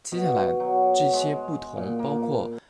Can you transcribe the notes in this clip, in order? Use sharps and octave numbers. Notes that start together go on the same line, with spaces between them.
B2
F#3
G#3
A#2
A#3